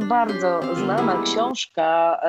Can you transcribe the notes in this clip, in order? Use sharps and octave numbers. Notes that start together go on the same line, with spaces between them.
D4
C#4 G4 C6
C4 F5
D3 A#3 B3 F4
G3 G#3 E4